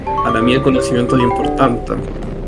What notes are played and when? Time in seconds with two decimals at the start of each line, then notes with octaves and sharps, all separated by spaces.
0.06 G4 D5 A5
0.18 C#6
0.29 D6
0.40 E4 A4 C#5
0.75 E4 G4 C#5
1.08 E4 G4 C#5 D6
1.20 B5
1.31 G5
1.42 D4 A4 D5 F#5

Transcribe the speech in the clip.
para mí el conocimiento es importante.